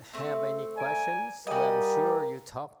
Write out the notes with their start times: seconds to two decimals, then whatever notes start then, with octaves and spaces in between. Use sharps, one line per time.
0.13 A3 C4
0.77 D5 G#5 A#5 D7
1.47 G3 F#4 A#4 D#5 F5 G5 G#5